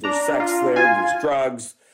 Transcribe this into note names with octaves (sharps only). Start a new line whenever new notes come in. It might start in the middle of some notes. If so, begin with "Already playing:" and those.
D4 A#5
F4
F4 G#5